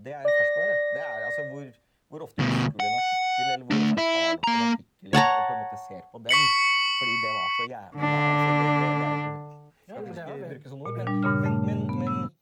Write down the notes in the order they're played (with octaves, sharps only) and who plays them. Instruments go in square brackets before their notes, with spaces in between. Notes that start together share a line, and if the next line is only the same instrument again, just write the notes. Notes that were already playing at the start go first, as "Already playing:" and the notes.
[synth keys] D5 A#6
[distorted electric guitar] D2 B2
F#5
A3 D4
E4
A#3 A#5
[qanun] C#5 F#5 A5 A#5
[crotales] C#6 B6 C#7 F#7
[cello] D3 D4
[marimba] A#2
G3 D4
G2 A#2 C#3 F6
A3
B3
E6